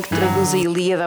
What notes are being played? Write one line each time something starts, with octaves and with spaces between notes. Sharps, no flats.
G2 E3
F#3
D3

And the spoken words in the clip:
que traduz a Ilíada,